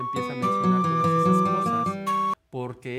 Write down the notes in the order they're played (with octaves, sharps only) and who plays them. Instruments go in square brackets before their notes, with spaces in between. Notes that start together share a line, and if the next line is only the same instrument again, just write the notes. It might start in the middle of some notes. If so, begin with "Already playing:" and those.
Already playing: [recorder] C#6
[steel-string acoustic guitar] B3
[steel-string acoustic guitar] G3 [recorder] D6
[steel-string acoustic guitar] F#3
E3
E3
F#3
G3
A#3
G3
[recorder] C#6